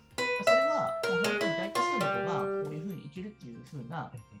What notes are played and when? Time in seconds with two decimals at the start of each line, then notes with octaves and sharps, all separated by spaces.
0.18 B4
0.47 E5
1.03 A#4
1.24 G#3
1.41 E4
1.75 F4
2.01 G3